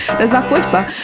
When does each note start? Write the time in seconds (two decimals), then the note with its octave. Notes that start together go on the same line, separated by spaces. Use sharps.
0.09 C2 D#5
0.31 C2
0.43 B4
0.55 C2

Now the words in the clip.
Das war furchtbar.